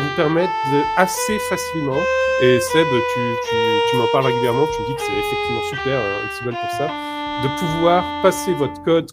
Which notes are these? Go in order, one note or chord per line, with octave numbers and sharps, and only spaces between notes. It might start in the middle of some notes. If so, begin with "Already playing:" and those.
Already playing: G4
A4
B4
C5
B4
A#4
A#4
G#4
G4
F4
D4